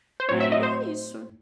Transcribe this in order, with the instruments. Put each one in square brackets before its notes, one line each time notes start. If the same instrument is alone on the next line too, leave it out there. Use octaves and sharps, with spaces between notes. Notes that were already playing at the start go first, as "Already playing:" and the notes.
[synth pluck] C5
[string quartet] A2 F#3 C4 [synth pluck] C#5
[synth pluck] E5
D#5
C5